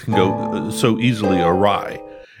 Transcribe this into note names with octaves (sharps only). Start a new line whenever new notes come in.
D2 A2 B3 D5 G#5 A5
D#4 G#4 B4 C5 D5 G5